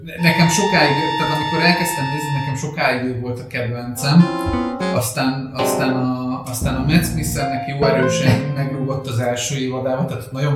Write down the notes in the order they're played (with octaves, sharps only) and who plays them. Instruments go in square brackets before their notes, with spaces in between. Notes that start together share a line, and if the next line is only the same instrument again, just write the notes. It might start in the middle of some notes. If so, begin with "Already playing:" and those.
[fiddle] A5 A#5
[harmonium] A#3 C4
[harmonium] C4 C#4 [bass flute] E4 [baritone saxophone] F4
[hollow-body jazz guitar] B3
[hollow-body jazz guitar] F#3 [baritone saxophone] G#3 [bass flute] C#5
[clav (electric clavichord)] C3 F#3 G#3 C4 D4
[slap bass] A#1 D#2
[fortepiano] F5
[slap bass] E3 A3 [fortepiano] A#4 E5
[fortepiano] C5 F#6
[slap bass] D3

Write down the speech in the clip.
nekem sokáig, tehát amikor elkezdtem nézni, nekem sokáig ő volt a kedvencem, aztán, aztán a, aztán a Matt Smith-ennek jó erősen megrúgott az első évadában, tehát nagyon